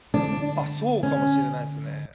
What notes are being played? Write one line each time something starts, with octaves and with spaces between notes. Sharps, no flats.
D3 D4
C#4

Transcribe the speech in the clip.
あそうかもしれないですね。